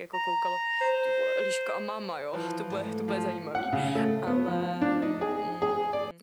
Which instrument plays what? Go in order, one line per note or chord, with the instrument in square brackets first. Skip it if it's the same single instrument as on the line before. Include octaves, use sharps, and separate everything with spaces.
[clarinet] A#5
C5
[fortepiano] E3 F3
[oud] G#2 A3
[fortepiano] F3
F#5
C#3
A3
B3
F3
D4
D#4
G#4
G#4
D5